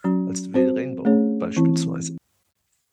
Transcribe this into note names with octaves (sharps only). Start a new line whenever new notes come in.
F#3 C#4 F#4
C4 F#4 C5
A3 C#4 G#4 C#5
E3 C4 E4